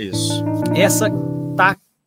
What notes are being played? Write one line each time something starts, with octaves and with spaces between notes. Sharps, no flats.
A2 E3 D4
D4
D#4
A#2 F3 D4
D#4
D4
C3 E3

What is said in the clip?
Isso. Essa tá